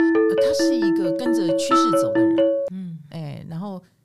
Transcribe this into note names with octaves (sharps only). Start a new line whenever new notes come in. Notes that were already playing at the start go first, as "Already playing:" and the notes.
Already playing: E4 A6
A4
C#5
E4
E4
C#5
E4
C#5
E4 E6
C#5
E4
C#5